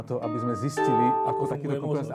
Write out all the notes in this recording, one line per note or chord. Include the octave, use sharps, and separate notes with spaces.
D#4
D#4 G4 A4 A5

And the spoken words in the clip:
to, aby sme zistili, ako, ako funguje mozog.